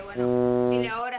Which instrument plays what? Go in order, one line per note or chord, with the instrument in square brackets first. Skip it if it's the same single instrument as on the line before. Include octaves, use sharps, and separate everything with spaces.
[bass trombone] B2